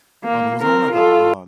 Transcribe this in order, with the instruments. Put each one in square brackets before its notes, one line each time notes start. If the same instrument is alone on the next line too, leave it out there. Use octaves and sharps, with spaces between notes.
[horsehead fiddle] A#3
C4 A#4
F4 A4